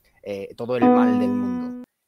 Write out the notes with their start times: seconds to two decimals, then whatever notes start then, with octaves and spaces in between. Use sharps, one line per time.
0.82 B3